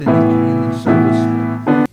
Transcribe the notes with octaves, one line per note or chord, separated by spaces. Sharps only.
A2 E3 B3 E4
A2 E3 B3 E4
D3 B3 D4